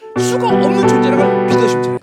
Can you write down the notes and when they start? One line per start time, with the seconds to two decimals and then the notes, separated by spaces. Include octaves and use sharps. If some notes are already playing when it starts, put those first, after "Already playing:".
Already playing: A4
0.16 B2
0.49 G3 B3
0.83 B2 A4
1.17 G3 B3
1.50 B2 B4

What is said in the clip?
수가 없는 존재라는 걸 믿어 심잖아요.